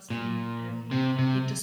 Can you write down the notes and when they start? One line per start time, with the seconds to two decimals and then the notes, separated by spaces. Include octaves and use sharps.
0.10 A#2
0.91 C3
1.19 C3